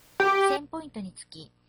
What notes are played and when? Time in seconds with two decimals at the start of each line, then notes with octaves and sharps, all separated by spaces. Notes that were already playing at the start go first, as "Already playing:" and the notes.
0.20 G4